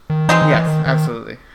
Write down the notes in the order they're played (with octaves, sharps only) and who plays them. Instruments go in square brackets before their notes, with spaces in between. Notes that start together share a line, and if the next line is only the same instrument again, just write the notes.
[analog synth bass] D#3
[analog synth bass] E3 [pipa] G#3 C4 D#4
[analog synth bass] D#3
E3
D#3
D#3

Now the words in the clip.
Yes, absolutely.